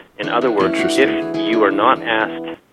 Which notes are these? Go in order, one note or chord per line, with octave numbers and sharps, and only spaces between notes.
E3 D4
D4
E3
C#4 E4
A3
D4 F#4
B3 E4 G#4
E3
E4 G#4
G#3
D4
E3
E3
B3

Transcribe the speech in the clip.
In other words, if you are not asked,